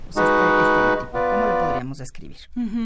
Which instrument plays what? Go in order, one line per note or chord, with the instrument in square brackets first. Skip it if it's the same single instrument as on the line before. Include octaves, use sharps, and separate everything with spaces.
[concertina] G#3 D#4 F#4 B4
B3 F4 B4 D5